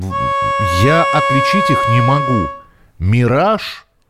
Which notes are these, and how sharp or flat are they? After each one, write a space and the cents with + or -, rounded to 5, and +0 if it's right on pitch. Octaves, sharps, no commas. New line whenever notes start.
C#5 +0